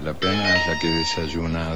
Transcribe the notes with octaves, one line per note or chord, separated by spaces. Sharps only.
A4
G#5
D#5
A#5